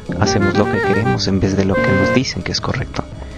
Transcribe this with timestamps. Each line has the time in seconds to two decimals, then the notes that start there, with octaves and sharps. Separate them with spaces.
0.09 F2
0.16 G2
0.24 A#2 G4
0.39 F2 F4
0.54 A#2 G4
0.64 G4
0.74 A#4
0.84 G2 G4
0.94 A#4
1.04 G4
1.43 D3
1.72 A#2 C5
1.87 C3
2.01 A#2